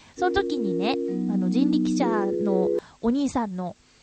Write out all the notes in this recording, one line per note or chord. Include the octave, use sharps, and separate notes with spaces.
C#4 F4 A#4
C#4 F4 A#4
F#3 B3 D#4
F#3 B3 D#4
F4 G#4 B4
F4 G#4 B4